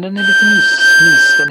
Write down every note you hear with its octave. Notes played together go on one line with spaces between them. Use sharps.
G6
G6